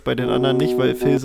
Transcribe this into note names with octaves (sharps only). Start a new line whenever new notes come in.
B2
B2